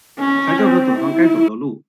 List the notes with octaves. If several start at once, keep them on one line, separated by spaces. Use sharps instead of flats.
C#4
C4
E4